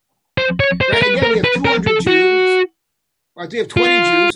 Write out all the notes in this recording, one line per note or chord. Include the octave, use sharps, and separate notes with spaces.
C5
C#5
C5
A#4
B4
A#4
B4
A#4
A4
F#4
F4